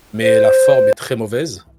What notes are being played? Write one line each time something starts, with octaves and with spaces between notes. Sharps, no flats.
C5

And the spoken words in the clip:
mais la forme est très mauvaise.